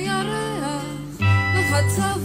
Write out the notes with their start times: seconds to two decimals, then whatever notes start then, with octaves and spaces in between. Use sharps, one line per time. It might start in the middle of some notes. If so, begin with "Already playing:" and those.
0.21 F3
1.22 C4 E5 B5
1.67 G2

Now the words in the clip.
ירח, וחצב